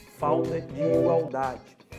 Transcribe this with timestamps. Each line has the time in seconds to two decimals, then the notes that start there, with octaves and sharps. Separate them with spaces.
0.18 C3 E3
0.79 E3 D5
0.82 C3
1.00 D5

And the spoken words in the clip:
falta de igualdade.